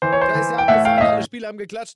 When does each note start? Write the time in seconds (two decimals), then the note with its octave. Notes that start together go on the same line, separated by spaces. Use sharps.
0.02 E3 C5
0.12 C#5
0.21 C5
0.35 E3
0.58 G5
0.68 A2 E5 F#5
0.85 F5 G5
0.98 E5
1.01 A2 D#5 F5